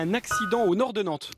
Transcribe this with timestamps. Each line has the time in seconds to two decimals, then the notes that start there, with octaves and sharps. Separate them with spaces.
0.31 D#6 F#6